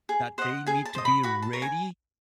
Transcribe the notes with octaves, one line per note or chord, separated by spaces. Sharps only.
G#4
C5 D#5 F#5
G#4 G#5
A5
C5 D#5
B5
F#4 B5
A5
A#4 C#5
G#5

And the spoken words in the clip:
that they need to be ready,